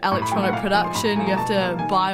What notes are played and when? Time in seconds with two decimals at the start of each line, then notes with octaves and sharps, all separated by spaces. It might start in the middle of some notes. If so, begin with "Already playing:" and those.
0.11 A2 C#6
0.22 B5
0.32 F#3 A3 G5
0.43 F#5
0.53 A#2 F5
0.74 F3 G#5
0.77 G#3
0.85 C6
0.95 A2 B5
1.05 A#5
1.16 F3 A3 G#5
1.26 A#5
1.36 B2 A5
1.57 G3 A#3
1.79 D#3 G#5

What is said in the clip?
electronic production. You have to buy